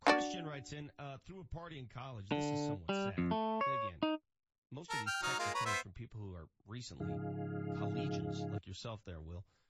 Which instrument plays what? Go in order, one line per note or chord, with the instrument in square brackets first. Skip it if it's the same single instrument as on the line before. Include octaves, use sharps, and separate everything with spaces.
[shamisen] D4 F#4 D5
[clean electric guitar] D3
G3
F2
A3
C#5
D#4
[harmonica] A4 A#4
G5 F6
F#3 D#4 F6
G#3 A#3 F4
B4 C#5 A#5
B3 C5 E5
[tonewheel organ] G#2 C#3 F3 D#4 G#4 F5